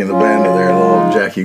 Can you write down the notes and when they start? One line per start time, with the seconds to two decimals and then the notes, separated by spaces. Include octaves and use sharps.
0.09 C#4 F4
0.29 F#3
0.49 C#3
0.69 G#3
0.89 D#4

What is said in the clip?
and the Bandit there, a little Jackie